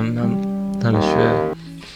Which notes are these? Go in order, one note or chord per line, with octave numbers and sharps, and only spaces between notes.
G3
D#2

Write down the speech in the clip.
من دانشجوی